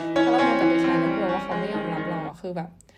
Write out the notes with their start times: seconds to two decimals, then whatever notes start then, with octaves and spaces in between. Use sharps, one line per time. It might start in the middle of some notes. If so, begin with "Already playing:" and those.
Already playing: E3 D#4 E4
0.16 C#4 E4 C#5
0.38 C4 C#4 C#5
0.61 E3
0.84 C4
1.06 G3
1.29 C#4
1.51 G#3
1.74 D#3
1.97 D#3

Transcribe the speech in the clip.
ถ้าเรามัวแต่ไป care แล้วกลัวว่าเขาไม่ยอมรับเราอะคือแบบ